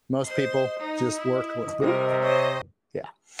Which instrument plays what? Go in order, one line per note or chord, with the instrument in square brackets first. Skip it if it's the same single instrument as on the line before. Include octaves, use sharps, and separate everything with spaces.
[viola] C5 C6 [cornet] D#5
[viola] D#4
E4
[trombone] C3 [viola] G3 A#4
[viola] C5 D#5 [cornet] C#5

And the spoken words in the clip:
Most people just work with, yeah.